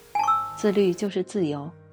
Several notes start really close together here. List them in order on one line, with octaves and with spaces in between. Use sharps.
G#5 A5 C#6 E6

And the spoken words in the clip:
自律就是自由，